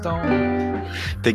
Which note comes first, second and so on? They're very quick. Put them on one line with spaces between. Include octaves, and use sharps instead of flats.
D4 B3 G4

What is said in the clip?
tão tem